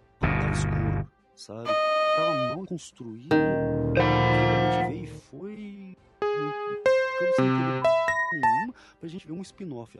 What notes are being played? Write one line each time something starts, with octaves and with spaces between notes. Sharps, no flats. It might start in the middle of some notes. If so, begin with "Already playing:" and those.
G1 D#2 B2
D#5
D#1 D2 A#2 D#3
F3 C5 F#5
G#4
C5
C3
E5
A#6
A5